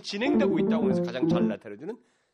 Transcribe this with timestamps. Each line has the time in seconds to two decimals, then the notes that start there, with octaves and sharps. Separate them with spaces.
0.25 F4
0.34 A3
0.41 G3
0.50 E3
0.58 G3
0.67 A3
0.75 A#3
0.82 G3
0.90 F3
1.22 E3
1.31 F3
1.39 A3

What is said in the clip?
진행되고 있다고 해서 가장 잘 나타내주는